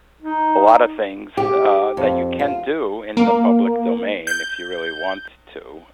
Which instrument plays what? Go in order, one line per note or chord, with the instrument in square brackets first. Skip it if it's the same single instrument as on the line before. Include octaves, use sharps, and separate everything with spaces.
[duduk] D#4
[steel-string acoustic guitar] G4
F2
F4
[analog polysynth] A#3
G6